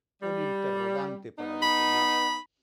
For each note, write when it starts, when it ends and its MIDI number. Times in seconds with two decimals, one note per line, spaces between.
0.22 1.20 55
1.38 2.37 59
1.38 2.37 63
1.62 2.38 83